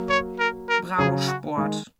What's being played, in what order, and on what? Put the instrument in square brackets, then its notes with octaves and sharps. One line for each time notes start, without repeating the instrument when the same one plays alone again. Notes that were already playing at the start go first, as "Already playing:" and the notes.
Already playing: [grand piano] F#3 A#3
[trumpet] C#5
A#4
A#4
[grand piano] C#3 F#3 [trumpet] G#4
[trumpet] F#4
[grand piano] D#3 G#3